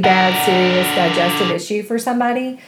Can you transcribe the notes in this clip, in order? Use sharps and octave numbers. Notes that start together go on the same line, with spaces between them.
D3 A#4 F#5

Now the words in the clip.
bad, serious digestive issue for somebody.